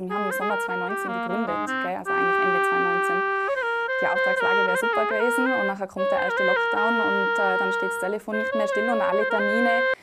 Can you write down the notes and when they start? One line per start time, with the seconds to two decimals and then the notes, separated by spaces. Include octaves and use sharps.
0.10 G#4
0.31 C5
0.41 G#4
0.50 A#4
0.69 A#4
0.89 G4
1.08 A#3
1.29 A#3
1.47 G#3
1.67 C4
2.07 G4
3.48 C#5
3.56 C5
3.63 A#4
3.89 C5
4.15 C5
4.36 C5
4.41 A#4
4.67 A#4
4.75 C5
4.82 A#4
4.93 G#4
5.11 C5
5.20 A#4
5.46 C5
5.98 C#5
6.18 C5
6.29 A#4
6.37 C5
6.56 A#4
6.76 A#4
8.33 C5
8.52 C#5
8.68 C#5
8.72 C5
8.92 C#5
9.11 C#5
9.21 C5
9.30 A#4
9.39 C5